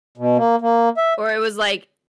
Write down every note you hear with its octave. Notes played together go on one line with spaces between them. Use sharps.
B2
A#3
A#3
E5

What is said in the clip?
Or it was like